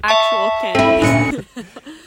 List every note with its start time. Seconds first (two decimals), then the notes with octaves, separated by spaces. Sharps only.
0.08 E5 A5 C#6
0.75 C4 E4 A4
1.02 D2 A#2 C#4 C#7